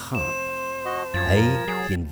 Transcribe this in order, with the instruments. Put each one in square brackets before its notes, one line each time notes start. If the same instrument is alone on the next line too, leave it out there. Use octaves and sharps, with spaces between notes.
[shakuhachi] C5 [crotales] E7
[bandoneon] F#4 D#5
[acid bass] F#2 [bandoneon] F3 [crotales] G#6 A6
[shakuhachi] A#4
[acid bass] F#3 [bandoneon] G#4 [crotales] C7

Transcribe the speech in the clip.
gaan. Hy teen